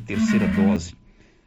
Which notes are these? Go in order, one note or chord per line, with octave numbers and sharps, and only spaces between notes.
A3
G#3
F#3
G#3